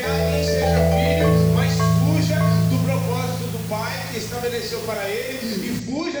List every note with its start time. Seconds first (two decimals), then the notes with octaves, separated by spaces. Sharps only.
0.03 E2 E3 A4 D5
0.19 B4 E5
0.32 A4 D5
0.47 A4 D5
0.62 E2 D5 G5
0.66 E3
0.77 B4 E5
0.92 D5 G5
1.05 B4 E5
1.20 A2 E3 A4 D5
1.80 A2 E3
2.37 A2 E3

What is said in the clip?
há quem seja filho, mas fuja do propósito do Pai que estabeleceu para ele e fuja